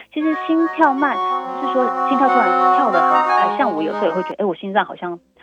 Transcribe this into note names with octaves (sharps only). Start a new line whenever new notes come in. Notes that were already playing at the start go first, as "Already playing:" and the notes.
C#5
F#4 D#5
F#3
C#5
F#3 D#5
F#4
F#4 C#6
F#3
C4
F#3
F#4
C4
F#4
F#3
C4 F#5
F#3
F#4
C4
F#4 F5
D#4 A#5
F#4 G#5
A#5
G#3
G#3
G#3
D#4
D#4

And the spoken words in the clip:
其实心跳慢不是说心跳突然跳得很快，像我有时候也会觉得，哎，我心脏好像